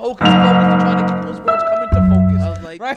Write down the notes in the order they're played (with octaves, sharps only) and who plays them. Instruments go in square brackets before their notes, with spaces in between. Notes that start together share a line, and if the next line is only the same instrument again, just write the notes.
[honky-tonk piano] F#1 G#2 F7
E5 E6
[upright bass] F#2